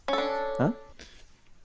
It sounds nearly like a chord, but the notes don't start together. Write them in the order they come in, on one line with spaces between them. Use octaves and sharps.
C#4 A4 D4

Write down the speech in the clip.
Hein